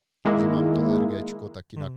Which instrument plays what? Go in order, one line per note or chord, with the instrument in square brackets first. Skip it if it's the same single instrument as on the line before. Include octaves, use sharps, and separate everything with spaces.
[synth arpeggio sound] D#3 G#3 A#3 E4